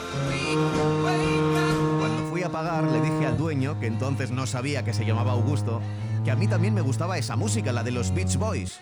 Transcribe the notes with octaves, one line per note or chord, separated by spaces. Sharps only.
C#3
D#3
D#3
D#3
G#2
G#2
A2
G#2
F#2